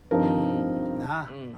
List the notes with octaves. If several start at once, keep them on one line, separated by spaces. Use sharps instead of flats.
G2 F3 C4 D#4 A#4